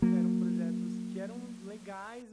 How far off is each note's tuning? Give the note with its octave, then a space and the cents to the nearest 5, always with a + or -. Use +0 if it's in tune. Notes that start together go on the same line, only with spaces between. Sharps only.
F#3 +0 A#3 -20